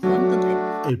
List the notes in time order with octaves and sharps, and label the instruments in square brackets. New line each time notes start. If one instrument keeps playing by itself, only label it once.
[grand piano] F#3 [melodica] A3 D4 F#4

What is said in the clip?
con tonteras. El